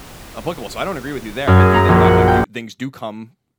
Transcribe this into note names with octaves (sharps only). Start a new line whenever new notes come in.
F#2
G#4
A#5
A#1
F#5
G5